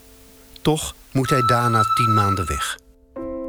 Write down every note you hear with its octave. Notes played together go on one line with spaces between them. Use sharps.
E6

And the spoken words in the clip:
Toch moet hij daarna tien maanden weg.